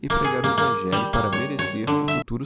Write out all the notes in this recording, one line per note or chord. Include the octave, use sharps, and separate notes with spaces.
A#3
G#4
A#3
A#3
G3
A#3
C#5
C#5
D3
E5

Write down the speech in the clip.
e pregar o Evangelho para merecer o futuro